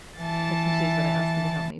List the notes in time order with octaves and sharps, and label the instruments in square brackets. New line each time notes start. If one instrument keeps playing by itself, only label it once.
[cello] E3 [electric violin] A5 A6